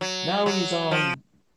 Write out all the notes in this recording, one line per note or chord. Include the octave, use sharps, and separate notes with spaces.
F#3
F#3
F3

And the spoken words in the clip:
Now he's on,